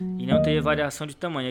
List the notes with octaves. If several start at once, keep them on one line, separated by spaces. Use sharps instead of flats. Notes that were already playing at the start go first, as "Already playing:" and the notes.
Already playing: F#3
D#2 D#5